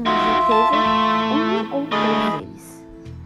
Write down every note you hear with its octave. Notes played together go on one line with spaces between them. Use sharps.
D#4 F4 F#4 E5
A5
A3
D2 A3 G#4 D#5 B5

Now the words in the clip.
mundo já teve um ou todos eles.